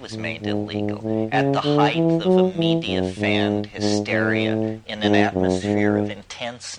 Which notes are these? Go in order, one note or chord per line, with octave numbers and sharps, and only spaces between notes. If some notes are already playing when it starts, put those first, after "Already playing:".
A2
G#2
G#2
A2
C#3
D3
E3
F#3
E3
F#2
G#2
G#2
A2
G#2
F#2
G#2